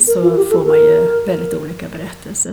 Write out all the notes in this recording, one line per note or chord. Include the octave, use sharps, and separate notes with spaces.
A#4
F4
G4
A4
A#4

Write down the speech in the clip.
så får man ju väldigt olika berättelser.